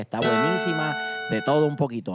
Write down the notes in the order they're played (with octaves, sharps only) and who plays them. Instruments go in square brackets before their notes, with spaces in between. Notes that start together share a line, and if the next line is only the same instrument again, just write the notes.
[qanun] A3 E5 [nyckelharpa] F#5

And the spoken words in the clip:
está buenísima, de todo un poquito.